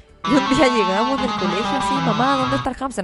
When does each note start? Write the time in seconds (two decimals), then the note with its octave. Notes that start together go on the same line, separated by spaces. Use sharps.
0.25 E3
0.35 G3
0.46 A3
1.18 G#3
1.28 G#3
1.39 G#3
1.44 G3
1.49 G#3
1.65 G3
1.80 G3
1.96 E3
2.12 D3
2.27 C#3
2.43 B2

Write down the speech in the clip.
Y un día llegamos del colegio así, mamá, ¿dónde está el hámster?